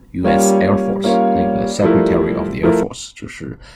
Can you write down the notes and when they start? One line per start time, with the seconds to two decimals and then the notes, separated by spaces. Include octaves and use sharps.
0.24 G3 A#3 C#4 F4 C#5 F5
0.64 G3
1.04 A#3 C#4 F4 C#5 F5
1.83 F3 A3 E4 A#4
2.63 F3 A3 E4 A#4